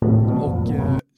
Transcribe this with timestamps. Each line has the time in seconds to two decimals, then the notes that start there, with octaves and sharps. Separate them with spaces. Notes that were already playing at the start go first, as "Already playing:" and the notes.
0.02 A2
0.27 B2 E3 F3 G3
0.47 F2 A#2
0.65 A#3 B3
0.78 F#2 C3 F#3